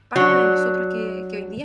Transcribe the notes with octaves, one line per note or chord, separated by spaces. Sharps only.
F#3 D4